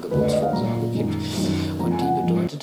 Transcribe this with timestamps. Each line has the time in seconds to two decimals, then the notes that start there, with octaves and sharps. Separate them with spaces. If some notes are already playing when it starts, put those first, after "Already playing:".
0.10 D2 D3 G#3 B4
0.21 D5
0.32 D#5
0.42 F5
0.53 A#2 F#3 A#5
0.94 F#2 D#3 G#3
1.37 F#2 D#3 F#3
1.80 F2 F3 G#3 A#5
1.91 G#5
2.01 F#5
2.12 G#5
2.22 G#2 F3 G#3